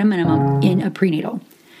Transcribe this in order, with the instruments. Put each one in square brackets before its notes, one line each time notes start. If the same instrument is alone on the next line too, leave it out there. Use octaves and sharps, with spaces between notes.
[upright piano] C#3 [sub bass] E3